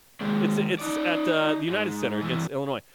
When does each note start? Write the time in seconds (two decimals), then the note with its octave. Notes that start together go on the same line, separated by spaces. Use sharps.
0.21 D#2 G#3
0.79 D#4 D5
1.69 G#2
2.22 G2 E3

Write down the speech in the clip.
It's it's at uh, the United Center against Illinois.